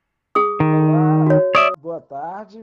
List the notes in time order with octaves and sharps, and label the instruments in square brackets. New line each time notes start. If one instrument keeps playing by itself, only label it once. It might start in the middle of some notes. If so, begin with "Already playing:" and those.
[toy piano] G#4 D#6
[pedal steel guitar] D#3
[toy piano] F#4 C#5
[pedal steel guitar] C#5 D5 E5 [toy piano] D#6